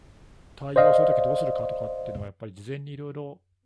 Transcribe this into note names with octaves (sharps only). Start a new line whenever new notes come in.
C5 D5 D#5 F5